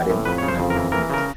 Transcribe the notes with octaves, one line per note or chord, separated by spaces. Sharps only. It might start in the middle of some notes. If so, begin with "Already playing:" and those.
Already playing: E3
A2
F2 B4
C#3 C#5
C5
F2
A#4
E3
E3 A#4
C#3 A#4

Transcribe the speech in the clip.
haremos en algún momento.